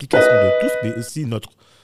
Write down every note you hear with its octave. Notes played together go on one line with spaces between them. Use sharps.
B4 D#5